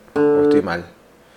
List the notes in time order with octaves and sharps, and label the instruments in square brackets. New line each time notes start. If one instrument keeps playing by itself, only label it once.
[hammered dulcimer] D3